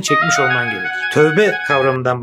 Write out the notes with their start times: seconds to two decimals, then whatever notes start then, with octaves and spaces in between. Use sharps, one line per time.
0.08 D#5
0.22 F5
0.36 F#5
0.50 G#5
0.67 G#5
0.84 F#5
1.02 G#5
1.18 F#5
1.48 F#5
1.52 G#5
1.70 G#5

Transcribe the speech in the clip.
çekmiş olman gerekir. Tövbe kavramından